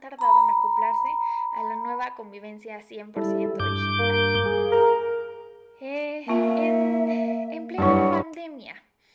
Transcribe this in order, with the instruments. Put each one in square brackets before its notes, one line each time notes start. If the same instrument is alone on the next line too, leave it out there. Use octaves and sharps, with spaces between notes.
[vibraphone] A#5 B5
[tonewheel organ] G3 E4 A4
G2 D6 G6
[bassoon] A#3
[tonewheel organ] G#4
[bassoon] A#4
[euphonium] A#3 [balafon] C4 F4 G#5 [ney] E5
[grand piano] G2 C#6 [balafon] F#3 E4 C#5 [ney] F#5